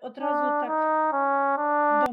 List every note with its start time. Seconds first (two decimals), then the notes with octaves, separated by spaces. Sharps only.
0.21 D4
0.67 D#4
1.12 C#4
1.58 D4